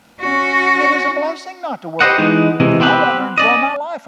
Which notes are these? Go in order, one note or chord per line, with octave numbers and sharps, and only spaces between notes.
C#4 F#4
G4 B4 C5 D#5 F#5
E3 G#3 B3 D#4
C3 E3 G#3
B3 C4 G4 B4
C#4 D5 D#5